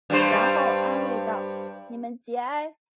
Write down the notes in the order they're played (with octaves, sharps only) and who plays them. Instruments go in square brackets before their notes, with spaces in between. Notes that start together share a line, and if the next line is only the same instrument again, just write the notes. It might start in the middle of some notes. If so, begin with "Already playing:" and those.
[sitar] G2 G3 C5